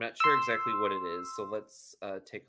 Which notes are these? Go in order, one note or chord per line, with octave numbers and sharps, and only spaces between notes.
C6 E6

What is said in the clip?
not sure exactly what it is, so let's uh, take